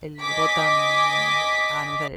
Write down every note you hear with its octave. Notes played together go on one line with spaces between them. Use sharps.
D#5 G#5 D6 B6